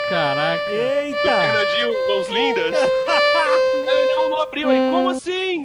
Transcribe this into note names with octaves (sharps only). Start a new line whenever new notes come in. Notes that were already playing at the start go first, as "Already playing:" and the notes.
Already playing: D5
D5
C5
A#4
C5
D5
C5
C5
C4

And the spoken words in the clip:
Caraca. Do Eita! Fernandinho, mãos lindas? Aí não, não abriu aí. Como assim?